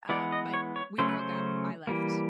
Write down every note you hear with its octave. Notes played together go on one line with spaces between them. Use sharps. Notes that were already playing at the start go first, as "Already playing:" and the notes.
E3 G#3 B3 D5
D#5
C#5
C#5
C#3 F#3 A3 C#4 C5
B4
C5
E3 G3 A#3